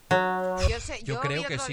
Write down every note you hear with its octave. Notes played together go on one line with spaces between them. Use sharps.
F#3